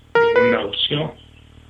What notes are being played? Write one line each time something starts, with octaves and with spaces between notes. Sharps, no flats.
A#4
B4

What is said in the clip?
ninguna opción.